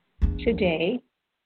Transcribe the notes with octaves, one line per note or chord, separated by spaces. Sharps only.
E2 D4